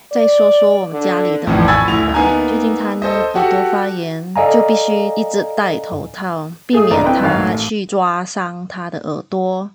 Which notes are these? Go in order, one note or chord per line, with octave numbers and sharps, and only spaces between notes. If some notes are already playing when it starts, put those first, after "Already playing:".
D5
D3
A#1 F2 A2 D#3 E3
G#5 B5 C#6 E6 G#6 A6
D2 E4 F7
A#3 B3 D#4 E5 G#5 A#5
A4 C5 D#5
F#4 G4 A4 F#5
A4 D5 D#5 F5 G#5 A#5
A3 G#4 E5 D#6
A#1 D3 D5 D#5 A#5
C4 E4 B4 G5
D#2 G#2 D#3 D#4 A#4 F5
A1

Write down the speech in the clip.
再说说我们家里的猫咪吧。最近它呢耳朵发炎，就必须一直戴头套，避免它去抓伤它的耳朵。